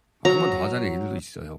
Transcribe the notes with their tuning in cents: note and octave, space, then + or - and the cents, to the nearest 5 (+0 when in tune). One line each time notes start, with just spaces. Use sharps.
F#3 +0 A#5 +0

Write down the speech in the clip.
한 번 더 하자는 얘기들도 있어요.